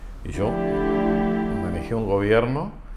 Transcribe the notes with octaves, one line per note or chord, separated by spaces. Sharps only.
D3 F3 A3 E4 G4